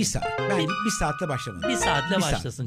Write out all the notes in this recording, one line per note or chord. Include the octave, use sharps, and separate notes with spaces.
A4 F5
C3 G#4 C5
D6 D#6 F#6
F4 D#5 F#6
A#1 A#4 E5 A5 A#5 D7
A#5 E6 F#6 A#6